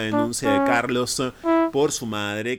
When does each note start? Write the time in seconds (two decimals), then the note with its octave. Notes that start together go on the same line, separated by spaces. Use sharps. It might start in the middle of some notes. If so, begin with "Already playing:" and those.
0.13 D4
0.45 C#4
1.45 E4